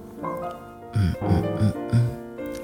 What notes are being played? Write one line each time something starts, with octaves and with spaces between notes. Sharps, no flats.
F3 C5 C6
F5 D#6
G#2 D#3 E3 F#3